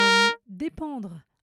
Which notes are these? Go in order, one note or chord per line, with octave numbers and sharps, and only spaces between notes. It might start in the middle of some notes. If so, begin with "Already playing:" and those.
Already playing: A#4